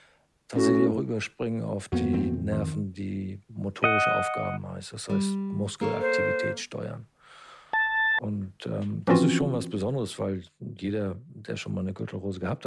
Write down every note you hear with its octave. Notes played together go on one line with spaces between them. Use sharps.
A2 C#4 F#4
F2 A#3 B3 F#4
F2 E3 C4
D#3
D#5 F#5
G3
A#3 A4 C#5
C5
A5
E3 F3 C4 C#4 F4 F#4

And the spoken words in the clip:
tatsächlich auch überspringen auf die Nerven, die motorische Aufgaben heißt, das heißt Muskelaktivität steuern. Und ähm, das ist schon was Besonderes, weil jeder, der schon mal eine Gürtelrose gehabt